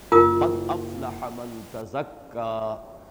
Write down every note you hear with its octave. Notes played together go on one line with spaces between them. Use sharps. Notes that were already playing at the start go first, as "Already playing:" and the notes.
F#1 F4 A#4 D#6